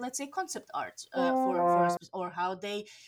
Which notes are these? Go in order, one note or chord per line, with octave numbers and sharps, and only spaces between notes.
C4
F3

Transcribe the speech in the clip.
let's say concept art uh, for for a or how they